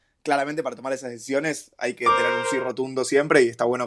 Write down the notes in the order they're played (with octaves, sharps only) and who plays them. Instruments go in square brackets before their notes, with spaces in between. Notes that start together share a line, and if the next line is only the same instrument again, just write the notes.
[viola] A#4 C5 [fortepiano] D6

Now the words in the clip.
claramente para tomar esas decisiones hay que tener un sí rotundo siempre y está bueno